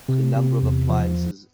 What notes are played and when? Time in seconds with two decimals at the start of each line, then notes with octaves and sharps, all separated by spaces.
0.09 C3
0.36 C3
0.62 E2
0.89 F3